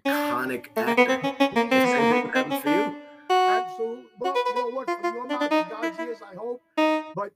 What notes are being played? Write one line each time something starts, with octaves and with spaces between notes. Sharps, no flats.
C#4
D4
A3
A#3
B3
C4
C#4
C#4
A#3
C4
B3
A#3
B3
C4
C#4
D4
F#4
F#4
B4
B4
B4
F4
F4
D4
D4
D#4
E4
E4
D#4